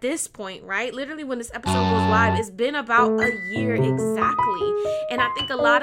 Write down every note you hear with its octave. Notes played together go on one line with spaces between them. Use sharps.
F#2 A5
A3
B6
A2
C3
A3
D#6
B5
G#4
D#5
C6
F#7
D4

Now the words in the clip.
this point right? Literally when this episode goes live it's been about a year exactly. And i think a lot